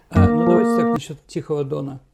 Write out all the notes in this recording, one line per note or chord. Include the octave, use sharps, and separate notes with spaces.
F#2 A#3
F3